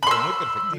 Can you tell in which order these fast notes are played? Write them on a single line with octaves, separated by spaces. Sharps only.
B5 C6 E6